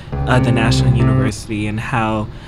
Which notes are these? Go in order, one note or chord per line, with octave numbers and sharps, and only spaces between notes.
C#2
C3
C2
C2
C3